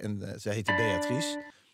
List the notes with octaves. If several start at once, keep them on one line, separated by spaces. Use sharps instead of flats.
D4 D5 B5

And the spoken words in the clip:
En uh, zij heette Beatrice.